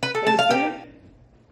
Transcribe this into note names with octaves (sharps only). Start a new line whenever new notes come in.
B4
A4
A5
F5
G4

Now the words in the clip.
understand?